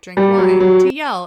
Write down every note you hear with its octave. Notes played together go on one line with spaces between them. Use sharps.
G3
F#3
F#3